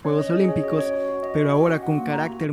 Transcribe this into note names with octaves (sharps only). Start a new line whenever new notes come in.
C#4 C#5
C#4 D#5
G#4 D#5
C#4 C#5
F#4 D#5
C#4 C#5
F#4
F#4
F#4 D#5
F#4
F#4
C#4
F#4 F#5
A#3
F#4 A#5
F#4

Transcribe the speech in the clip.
Juegos Olímpicos, pero ahora con carácter